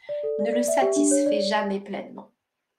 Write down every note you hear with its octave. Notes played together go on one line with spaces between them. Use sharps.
D5
A4
D5
D5
E5
G4
D4
C#5
D5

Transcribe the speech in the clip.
ne le satisfait jamais pleinement.